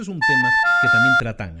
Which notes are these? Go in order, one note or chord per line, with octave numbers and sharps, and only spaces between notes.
A5
A5
F5
F5